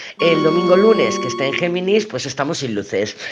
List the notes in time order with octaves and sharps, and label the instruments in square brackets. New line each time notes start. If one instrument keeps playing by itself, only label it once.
[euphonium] G3 [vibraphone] A#3 F4 F#4 [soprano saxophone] C#6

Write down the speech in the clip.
el domingo lunes, que está en Géminis, pues estamos sin luces.